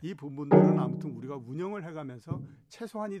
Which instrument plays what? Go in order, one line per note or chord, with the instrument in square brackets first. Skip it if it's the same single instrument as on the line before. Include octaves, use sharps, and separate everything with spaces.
[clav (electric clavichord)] D#3 F#3 D4 G4 G#4 A#4